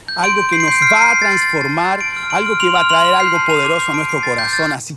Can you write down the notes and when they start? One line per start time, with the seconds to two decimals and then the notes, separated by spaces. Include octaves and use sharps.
0.08 G6
0.23 C6 D7
0.38 G6
0.53 C6 C7
0.60 D7
0.68 G6 C7
0.82 F6 C7
0.97 A5
1.02 C7
1.13 A5
1.22 A6
1.27 C6
1.42 F6 A6
1.56 A5 A6
1.72 A5
1.81 C6 A6
2.01 C6 D7
2.16 F6
2.30 C6 D7
2.46 F6
2.60 C6 F7
2.75 F6
2.90 C6 F7
3.05 F6
3.20 G6 C7
3.35 A5
3.49 A5 F7
3.64 D6
3.79 G6 C7
3.94 A5 D7
4.10 A5 C7
4.23 D6 A6
4.38 A5 G6
4.53 F6 A6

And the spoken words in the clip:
algo que nos va a transformar, algo que va a traer algo poderoso a nuestro corazón. Así